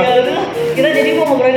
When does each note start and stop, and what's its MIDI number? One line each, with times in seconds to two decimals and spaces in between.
0.07 0.19 70
0.25 0.45 66
0.53 0.74 70
0.76 0.91 64
0.94 1.22 69
1.26 1.37 61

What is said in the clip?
Ya udah. Kita jadi mau ngobrolin